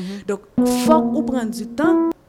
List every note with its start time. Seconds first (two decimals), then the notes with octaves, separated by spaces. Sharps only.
0.58 B3
0.86 A#3
1.84 E4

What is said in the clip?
Dok fok ou pren du tan